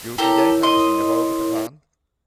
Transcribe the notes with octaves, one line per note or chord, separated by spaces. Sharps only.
E4 G4 A4 A#4 C#5 A#5
D#5 C6